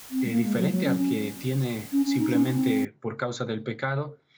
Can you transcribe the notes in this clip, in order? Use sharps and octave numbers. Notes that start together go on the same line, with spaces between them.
C4
G#3
A#3
G#3
F#3
F#3
C#4
C#4
C#4
C#4
D#4
C#4
C#4
C4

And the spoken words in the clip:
eh, diferente al que tiene simplemente por causa del pecado